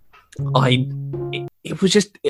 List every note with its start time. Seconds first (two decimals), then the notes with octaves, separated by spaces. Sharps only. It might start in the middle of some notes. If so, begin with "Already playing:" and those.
0.39 C#3
1.13 F4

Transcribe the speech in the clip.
I, it, it was just,